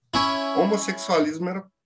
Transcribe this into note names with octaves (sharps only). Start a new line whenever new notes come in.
C#4 E4